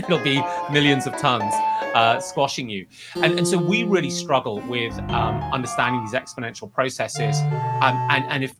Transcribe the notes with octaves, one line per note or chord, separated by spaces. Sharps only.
C4
G#4
F3
F4
B4
F#4
E4
A5
A3
C#5
F#3
F3
C4
G1
D#1 D2 F#4 F5 A#5 G7
G#5
F5 D6
A5 C#6 D#6 E6
D3 F5
B2 A4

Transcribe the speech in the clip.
it'll be millions of tons uh, squashing you. And, and so we really struggle with um, understanding these exponential processes. Um, and, and if